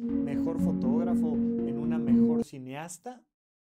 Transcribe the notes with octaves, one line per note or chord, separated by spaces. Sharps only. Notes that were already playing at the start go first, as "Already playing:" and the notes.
Already playing: A#3
C#4
C#4
F#3
A#3
A#3
A#3
F4
A#3
A#3